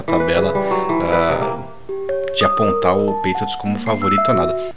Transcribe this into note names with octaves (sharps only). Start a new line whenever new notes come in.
E3
B4
C#3
G3
F#3
E3
B4
C3
A#3
G4
C#5
D#6
A#4
A5
F#5
A#3
C7
E6
E5
F#4